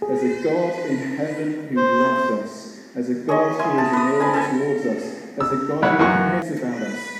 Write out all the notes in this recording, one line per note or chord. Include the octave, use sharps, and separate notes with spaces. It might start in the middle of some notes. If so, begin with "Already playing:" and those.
G#4
C5
G#4 C#5 D#5
E5 G#5 C6
A5
B4 D#6
C5 G#5 A5 B5
A4 B4 G5 G#5
E6
C2 C#5 F#5 B5
F#2 E3 A#3 F#5 C6 C#6